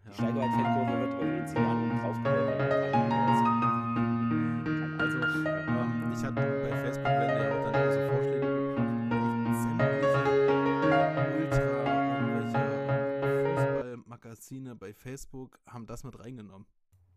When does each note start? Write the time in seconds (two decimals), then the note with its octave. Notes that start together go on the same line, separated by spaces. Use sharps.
0.19 A#2
0.42 A#5
0.53 A#2
0.65 F5
0.88 C#4
1.21 D#3
1.56 A#2 A#4
1.90 A#2
2.25 C#3 C#5
2.48 D#5
2.59 C#3
2.71 D#5
2.93 A#2 G#5
3.11 A#5
3.27 A#2 A#5
3.45 D#6
3.62 A#2 D#6
3.96 A#2
4.31 D#3
4.66 D#3
4.99 D#3 F6
5.22 F6
5.34 D#3
5.46 D#5
5.68 A#2
6.02 A#2
6.37 C#3
6.71 C#3
7.05 C#3 F5
7.29 D#5
7.39 C#3
7.51 A#4
7.74 C#3 G#4
8.08 C#3
8.42 C#4
8.77 A#2
9.11 A#2 A#4
9.45 A#2
9.79 C#3 D#5
10.03 C#5
10.14 C#3
10.25 G#4
10.48 C#4 A#4
10.66 A#4
10.82 D#3 C#5
10.92 F5
11.00 D#5
11.17 C#3 D#5
11.51 C#3
11.86 C#4 F5
12.19 A#2
12.54 C#3 G#5
12.89 C#3
13.22 C#3 G#4
13.45 A#4
13.57 C#3